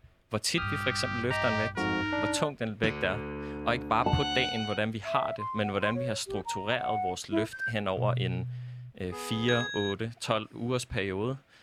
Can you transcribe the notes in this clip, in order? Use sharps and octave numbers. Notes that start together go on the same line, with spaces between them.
A#1 G2 G4 D#6 F6
G4 D#5 A#5
F2 G#2 D#4 F#4 A#4
D4
D2 D3
F#5 A5
E5
C6
F#5
C6
C#5
G4
A#5
F#5
E4
G6
B2
B3 G#4
G#6